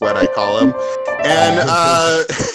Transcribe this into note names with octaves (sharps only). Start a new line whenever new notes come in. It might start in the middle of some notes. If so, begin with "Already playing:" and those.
D5
C5
D5
C5
D5
E5
G5
G5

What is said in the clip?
what I call them and uh,